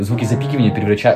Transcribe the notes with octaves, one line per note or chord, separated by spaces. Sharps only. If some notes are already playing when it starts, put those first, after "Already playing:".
A2
C3
C#3
D#3